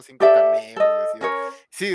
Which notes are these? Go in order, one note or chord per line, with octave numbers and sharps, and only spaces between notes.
G4 A4 D5 E5
A4 D#5
C#4 A#4 C#5